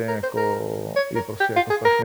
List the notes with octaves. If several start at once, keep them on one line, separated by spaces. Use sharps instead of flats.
A#4
C5
A#4
C#5
A#4
G4
F4
G#4
A#4